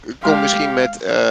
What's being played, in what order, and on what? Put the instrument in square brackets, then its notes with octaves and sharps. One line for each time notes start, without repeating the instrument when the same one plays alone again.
[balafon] G#3 C6 [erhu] G4 [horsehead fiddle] F5